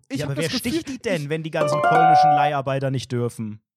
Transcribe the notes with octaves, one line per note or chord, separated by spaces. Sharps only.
D5
C6
F5
F#5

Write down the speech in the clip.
Ich ja, aber wer Gefühl, sticht die denn, wenn die ganzen polnischen Leiharbeiter nicht dürfen?